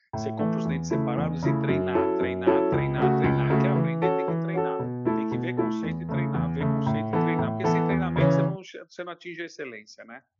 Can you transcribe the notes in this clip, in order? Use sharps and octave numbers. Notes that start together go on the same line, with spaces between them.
A2
E3 A3
E2
C#3 A3 E4
E2
C#3 A3 E4
F#2
F#3 C#4 E4 A4
F#2
F#3 C#4 E4 A4
C#2
C#3 A3 F#4
C#2
C#3 A3 F#4
E3
C#4 F#4 A4
E3
C#4 F#4 A4
B2
A3 E4 A4
B2
A3 E4 A4
E2
C#3 A3
E2
C#3 A3
A2
E3 B3 A4
A2
E3 B3 A4
E2
C#3 E3 C#4